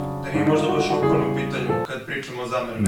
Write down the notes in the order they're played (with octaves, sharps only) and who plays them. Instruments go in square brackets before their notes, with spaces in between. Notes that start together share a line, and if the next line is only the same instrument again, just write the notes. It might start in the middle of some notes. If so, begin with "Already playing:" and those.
Already playing: [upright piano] F2 C#3 F#3 D4
G#2 D#3 G3 D4
D#4
F4
F#4
F#4
F#4
E2 C#3 E3 G3 G#4
A#2 F3 A4